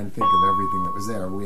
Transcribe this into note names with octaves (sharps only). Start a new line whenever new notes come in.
C#6